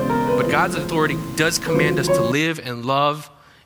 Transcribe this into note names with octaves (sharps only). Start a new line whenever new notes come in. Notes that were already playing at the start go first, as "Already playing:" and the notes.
Already playing: E1 E2 C#3 C5 D5
A#4
B4
A1 A2 F3 C5
C5
A1 A2 E3
B4
G#1 F#2 D3 F3 C5
C#5